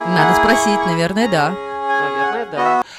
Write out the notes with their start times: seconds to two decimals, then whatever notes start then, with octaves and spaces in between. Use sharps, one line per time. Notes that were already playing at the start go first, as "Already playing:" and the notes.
Already playing: A#3 E4 G#4
0.18 F#5
0.52 C#6
0.81 C#6
0.87 B5
1.21 C#4 G#4 A#5
1.89 G#5
2.19 G#5
2.23 F#5
2.56 B3 F#4 D#5
2.65 E5